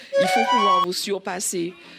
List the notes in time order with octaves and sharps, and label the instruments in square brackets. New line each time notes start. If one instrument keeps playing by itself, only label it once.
[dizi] C#5
F#5
G5
B5
C#6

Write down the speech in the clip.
Il faut pouvoir vous surpasser